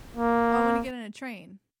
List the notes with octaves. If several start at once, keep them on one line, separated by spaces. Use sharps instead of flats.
A#3